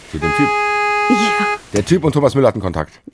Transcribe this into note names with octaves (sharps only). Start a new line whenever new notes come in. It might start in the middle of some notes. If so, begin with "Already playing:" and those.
G#4 G#5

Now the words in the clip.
Zu dem Typ. Ja. Der Typ und Thomas Müller hatten Kontakt.